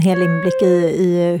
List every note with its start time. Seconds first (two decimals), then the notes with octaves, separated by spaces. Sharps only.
0.12 C#5
0.46 C5